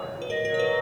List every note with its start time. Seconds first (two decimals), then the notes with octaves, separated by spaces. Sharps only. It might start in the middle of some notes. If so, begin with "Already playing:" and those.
Already playing: C#5
0.22 B4
0.30 A#4 D#5
0.45 A#4
0.54 C#5
0.59 B4